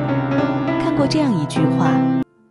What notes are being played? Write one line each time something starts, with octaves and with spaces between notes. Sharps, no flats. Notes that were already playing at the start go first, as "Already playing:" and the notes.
Already playing: C#2 C3 D#3 D4
C#4
C#4
C#2 C3 D#3 D4
E4
C#2 C3 E3
C#2 C3 E3 C4
C4